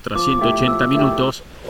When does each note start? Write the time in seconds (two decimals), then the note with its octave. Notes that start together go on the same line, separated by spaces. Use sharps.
0.15 F3 D6
0.41 A3 E4 G4
0.68 F3 E6
0.94 A3 E4 G4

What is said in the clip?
tras 180 minutos,